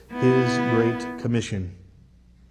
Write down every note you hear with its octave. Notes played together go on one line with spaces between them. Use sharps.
B3 E4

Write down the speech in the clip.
his great commission.